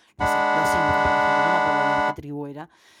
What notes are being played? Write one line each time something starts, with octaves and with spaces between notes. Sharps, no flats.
G#3 D4 F#5 B5